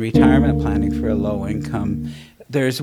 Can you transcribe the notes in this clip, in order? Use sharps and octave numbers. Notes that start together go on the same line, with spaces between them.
D2 D3 A#3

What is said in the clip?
retirement planning for a low income, there's